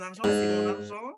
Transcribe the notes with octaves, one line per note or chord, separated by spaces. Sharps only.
G#2